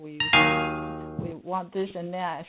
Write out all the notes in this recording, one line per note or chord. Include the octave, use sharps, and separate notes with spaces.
A#5
D#2 D#3 F#3 A#3 D#4 F5 G#5